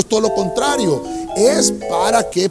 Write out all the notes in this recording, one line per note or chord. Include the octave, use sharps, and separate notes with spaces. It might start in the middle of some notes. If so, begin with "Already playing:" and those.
G4 A4 E5 F5 A5
C#4 F4 B4 D5 A#5
E4 F#5
F4 D#5 E5 G5 G#5
G#3 C4 F4 G#4 B4
A4 B4 C#5 E5 F#5 G5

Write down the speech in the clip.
es todo lo contrario, es para que